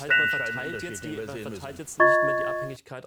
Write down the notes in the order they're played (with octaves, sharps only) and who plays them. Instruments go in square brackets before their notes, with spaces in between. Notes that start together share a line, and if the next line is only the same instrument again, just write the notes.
[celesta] F#6 A#6 B6 E7 F7
F4 D#5 C#6 G#6 A6